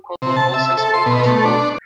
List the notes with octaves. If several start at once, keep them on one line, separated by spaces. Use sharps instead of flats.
C3
A5
E5
A4
C6
B2
A3
D4